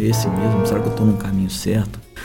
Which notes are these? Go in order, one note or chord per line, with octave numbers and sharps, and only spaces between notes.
E2 C#3 E3 A3 A4
G#3 G#4
A#4
A3 A4
A#3 A#4
E2 C#3 E3